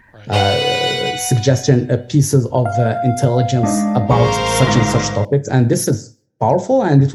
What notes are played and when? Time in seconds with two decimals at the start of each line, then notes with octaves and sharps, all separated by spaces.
0.32 B4 F#5
2.66 F5
3.63 G#3 D4 D#4
4.11 A1 G3 G#4 A#4 C5 F5 C#6
4.66 G1 G#2 A#6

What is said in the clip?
Right. suggesting pieces of intelligence about such and such topics, and this is powerful, and it